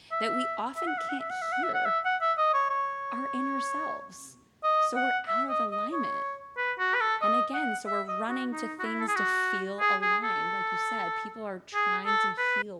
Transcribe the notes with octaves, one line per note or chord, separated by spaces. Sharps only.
E5
E5
F#5
E5
F#5
E5
F#5
E5
F#5
E5
F#5
E5
F#5
E5
D#5
C#5
C#5
D#5
F#5
E5
D#5
D#5
C#5
B4
F#4
B4
A4
D#5
F#5
E5
D#5
F#4
D#4
F#4
E4
A4
G#4
F#4
G#4
G#4
A4
G#4
A4
B4